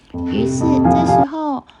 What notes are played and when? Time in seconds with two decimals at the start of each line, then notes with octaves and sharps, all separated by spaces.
0.14 F2
0.37 C3
0.61 F2
0.84 F3 F5 G#5
1.08 C3 F5 G#5